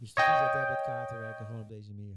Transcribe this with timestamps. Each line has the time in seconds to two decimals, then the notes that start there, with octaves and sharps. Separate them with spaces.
0.17 C#5 D#5 G5